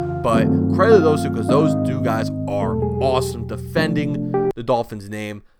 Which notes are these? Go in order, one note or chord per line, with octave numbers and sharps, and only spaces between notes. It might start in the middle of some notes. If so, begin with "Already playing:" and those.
Already playing: F2 C#3 E3 F4 F5
G2 D#3 F#3 A3 C4
F4 F5
G#2 D#3 G#3 C4 D#4 D#5
E2 B2 F#3 A3 A4
G#3 G#4
G4
C3 F3 A3 D4
G4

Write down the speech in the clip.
But credit to those two because those two guys are awesome defending the Dolphins' name.